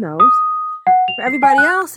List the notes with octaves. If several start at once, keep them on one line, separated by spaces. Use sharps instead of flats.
D#6
F#5
F7
C7
G#5
F#6